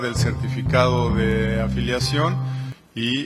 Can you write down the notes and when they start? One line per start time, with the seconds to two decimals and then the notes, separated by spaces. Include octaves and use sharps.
0.15 D#1
0.29 C3
0.65 G#1
1.07 C2
2.01 C3